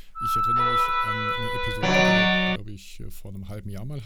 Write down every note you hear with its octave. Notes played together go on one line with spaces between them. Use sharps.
E6
B4
F#3 D5 D#5 D7